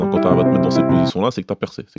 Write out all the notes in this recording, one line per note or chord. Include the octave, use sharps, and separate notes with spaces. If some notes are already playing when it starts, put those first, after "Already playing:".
G3
E4
C3
C4
G3
E4
C3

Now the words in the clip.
hein, quand tu à te mettre dans ces positions-là, c'est que tu as percé, c'est